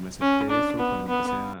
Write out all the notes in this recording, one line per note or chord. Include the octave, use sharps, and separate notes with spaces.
C#4
D4
B3
B3